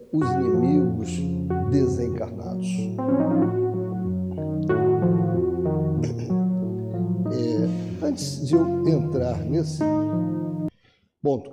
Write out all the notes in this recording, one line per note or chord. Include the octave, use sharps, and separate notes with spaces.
F#2 F#4
F3
F2
C#3
F2 F#4
C3
A#2
F#3
A2
C4
F3 C#4
D#4
F4
A2 F#4
F#3
F#2
D#3
A2 F#4
F3
F2
D#3
A#2
F#3
A2
F3
A2 D#4
F3
F#2
C#3
F#2 F4
D#3
F2
D#3
A2 D#4
F3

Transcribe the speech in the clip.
os inimigos desencarnados. É, antes de eu entrar nesse ponto